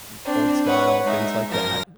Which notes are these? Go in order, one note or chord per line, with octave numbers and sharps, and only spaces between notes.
C4 D4
B4 C#5 F#5
G#3 D#4 E5
F#2 F3 A#4 A#6